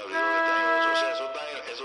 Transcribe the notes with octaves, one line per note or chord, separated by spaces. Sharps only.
E4 E5